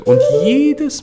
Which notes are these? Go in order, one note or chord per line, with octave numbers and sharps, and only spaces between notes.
B4
C5
D5
A4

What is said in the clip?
Und jedes